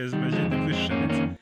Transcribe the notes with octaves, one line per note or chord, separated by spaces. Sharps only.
D#3 G3
F3 G#3
F2
G#3 C4
F2 G#3 C4
A#3 C#4
D#3
A#3 C#4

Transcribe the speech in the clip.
jest bezdziennym wyższe, więc